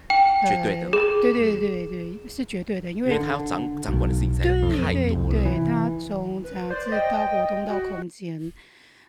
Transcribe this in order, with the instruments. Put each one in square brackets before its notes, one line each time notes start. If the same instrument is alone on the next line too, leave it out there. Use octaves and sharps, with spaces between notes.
[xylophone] G5
G#4
[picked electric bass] D3
B1
F2
C2
E3
[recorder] B4
[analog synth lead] C5 [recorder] D5
[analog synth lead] D#5 [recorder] G5
[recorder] F#4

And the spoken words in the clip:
呃、绝对的啦对对嗯对对对，是绝对的，因为因为为他要掌掌管的事情实在太多了。对，他从杂志到活动到空间，